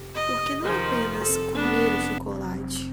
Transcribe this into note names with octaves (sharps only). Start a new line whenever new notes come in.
D#5
D#3 F3
A4
B3 D4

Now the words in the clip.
porque não é apenas comer o chocolate,